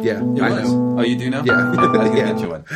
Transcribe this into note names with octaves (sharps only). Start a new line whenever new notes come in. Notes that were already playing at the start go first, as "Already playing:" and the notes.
Already playing: A3
B2
B2
B2
B2 F6
D6
A3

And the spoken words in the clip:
Yeah, It I was. know. Oh, you do know? Yeah, Okay. I was going to Yeah. get you one.